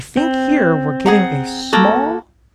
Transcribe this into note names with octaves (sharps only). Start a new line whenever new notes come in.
C4
G#4 F#5 A#5
A#3 F#4 A4